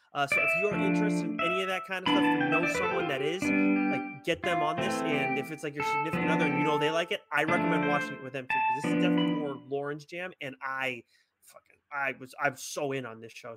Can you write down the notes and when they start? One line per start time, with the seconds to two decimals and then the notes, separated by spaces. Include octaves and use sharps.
0.32 D5
0.37 E5
0.71 F3 A3 D4
1.39 E5
2.06 E3 B3 D4 B5
2.24 A5
2.41 G5
2.52 E5
2.63 D5
2.75 B4
2.83 A4
2.91 G4
3.00 F4
3.08 G4
3.42 G3 B3 D4
3.76 G4
4.44 F4
4.78 E3 A3 C4
5.12 G4
5.80 A4
6.13 F3 B3 D4
6.41 G4
6.47 A4
7.48 F3 A3 D4
7.83 C5
8.50 A5
8.84 F3 B3 D4
9.18 B5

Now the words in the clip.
Uh, so if you are interested in any of that kind of stuff, or you know someone that is, like get them on this. And if it's like your significant other and you know they like it, I recommend watching it with them too because this is definitely more Lauren's jam. And I fucking I was I'm so in on this show.